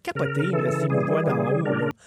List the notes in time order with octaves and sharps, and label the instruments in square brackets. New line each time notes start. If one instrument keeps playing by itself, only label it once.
[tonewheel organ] C#3 A#4
E3 A4
G3 G#4
C#3 G#4
D4 A#4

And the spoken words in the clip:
capoter s'ils nous voient d'en haut, là,